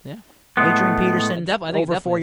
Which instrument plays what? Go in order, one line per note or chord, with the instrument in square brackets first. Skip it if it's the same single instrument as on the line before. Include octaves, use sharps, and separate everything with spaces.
[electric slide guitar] A2 G#3 A3 B3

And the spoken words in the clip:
Yeah. Adrian Peterson def- I think it over four is.